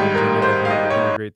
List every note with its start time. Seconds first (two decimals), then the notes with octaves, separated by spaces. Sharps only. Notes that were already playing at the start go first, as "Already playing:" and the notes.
Already playing: G#1 G#2 G3 G5
0.15 A#4
0.42 C5
0.65 F5
0.70 D#5
0.90 C#5